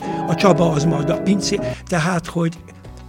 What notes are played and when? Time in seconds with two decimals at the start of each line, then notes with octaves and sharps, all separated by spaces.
0.01 C#3 E3 G3 G#5
0.11 G#5
0.22 G5
0.31 E5
0.40 C#3 E3 G3 D#5
0.61 E5
0.80 C#3 E3 G3 G5
0.93 E5
1.05 D#5
1.18 C#3 E3 G3 E5
1.58 B2 D#5